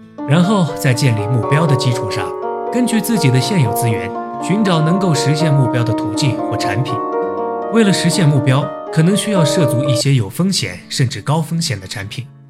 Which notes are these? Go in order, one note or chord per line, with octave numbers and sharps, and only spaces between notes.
D4
F5
B4
D4
G#4
F#3
F#3
F#3
G#4
A#3
B4
G#4
A#3
F3
A#3
A#3
F4
D4
F4
F#3
A#4
D#4
D#4
D#4
D4
F3
F3
F#4
A#4
A#3
D#5
D#4
D4
D4
D#5
G#4
D5
D#4
D5
D5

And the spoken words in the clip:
然后在建立目标的基础上。根据自己的现有资源，寻找能够实现目标的途径或产品。为了实现目标，可能需要涉足一些有风险甚至高风险的产品。